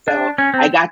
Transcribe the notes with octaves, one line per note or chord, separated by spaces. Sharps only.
D4
C#4
C4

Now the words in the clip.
So I got